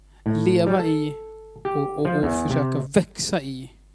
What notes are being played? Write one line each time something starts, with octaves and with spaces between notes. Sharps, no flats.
A2
G3
A4
G4
F3
E2
C3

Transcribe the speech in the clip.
leva i och, och, och försöka växa i